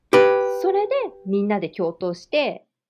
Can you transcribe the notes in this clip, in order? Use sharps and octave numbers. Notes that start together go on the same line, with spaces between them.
G4 B4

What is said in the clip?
それでみんなで共闘して